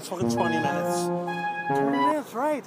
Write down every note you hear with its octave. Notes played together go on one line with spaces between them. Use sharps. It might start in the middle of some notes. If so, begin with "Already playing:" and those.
A#2
G#5
F3
G#5
C#3
B5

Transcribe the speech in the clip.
fucking 20 minutes. 20 minutes, right?